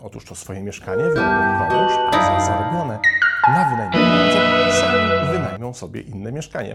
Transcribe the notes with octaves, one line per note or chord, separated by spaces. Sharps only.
A#4
G2 B3 E4 G4 A5 D6 G6
F#4 B4 D#5 A5 F#7
F#2 D#4 E4 D5 F5
A#6
F6
G#5
F#2 F3 A#3 D4 B4 D#5 E5